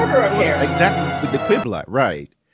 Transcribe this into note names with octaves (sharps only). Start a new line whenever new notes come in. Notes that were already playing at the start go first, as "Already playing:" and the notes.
Already playing: F2 C#3 E3 F#5
F5
G#2 D#3 E5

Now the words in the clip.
of Harry. Exactly with the Quibbler, right.